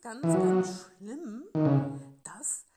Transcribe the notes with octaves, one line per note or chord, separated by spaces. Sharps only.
E3
F#3
D#3
C#3